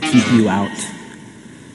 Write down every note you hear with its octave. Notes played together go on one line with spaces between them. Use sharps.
D#3
A2
G#2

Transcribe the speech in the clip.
keep you out.